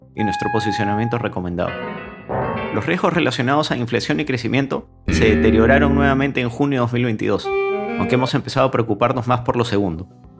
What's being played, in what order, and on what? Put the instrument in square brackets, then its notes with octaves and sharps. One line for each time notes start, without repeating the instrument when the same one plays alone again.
[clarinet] G#5
[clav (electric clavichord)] F#3 B3 B4 C5 D#5 F5
G#3 F#4
E5
C2 F#2 A2 G#3 B3 C4
A3 A#3 C5
G4 A4 C5 C#5 G5 A5
[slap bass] D#2
[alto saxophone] G4
G#3
A#3
D5